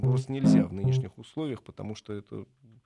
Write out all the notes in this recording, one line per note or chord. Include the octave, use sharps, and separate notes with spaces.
C3
E3 G#3 C4
C3